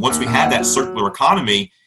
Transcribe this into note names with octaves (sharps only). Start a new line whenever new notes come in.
D#2
D#2
D#2 F#5
F#3
F#3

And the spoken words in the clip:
once we have that circular economy,